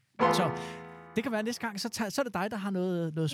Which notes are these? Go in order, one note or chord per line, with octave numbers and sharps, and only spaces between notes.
E2 A3 B3 F4 C6